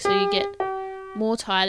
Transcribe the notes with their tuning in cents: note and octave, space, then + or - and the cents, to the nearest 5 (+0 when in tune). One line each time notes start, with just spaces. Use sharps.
G4 +35
G4 -45